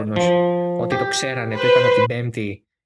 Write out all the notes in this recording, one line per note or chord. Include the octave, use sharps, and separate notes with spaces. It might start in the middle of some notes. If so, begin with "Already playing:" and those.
F3
G4
B4 C5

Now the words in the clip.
γεγονός ότι το ξέρανε, το είπαν από την Πέμπτη.